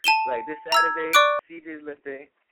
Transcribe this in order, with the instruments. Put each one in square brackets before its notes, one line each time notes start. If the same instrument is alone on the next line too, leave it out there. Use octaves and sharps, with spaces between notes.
[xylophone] A5 D#7 E7 G7
A#5 E6 G#6
D5 C#6 D6 F#6 D7